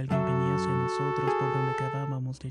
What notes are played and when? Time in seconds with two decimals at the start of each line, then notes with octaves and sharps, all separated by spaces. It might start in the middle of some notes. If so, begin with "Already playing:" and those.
0.11 F#2 F#3 F#4 A4 E5
1.27 G#4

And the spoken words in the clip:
alguien venía hacia nosotros por donde acabábamos de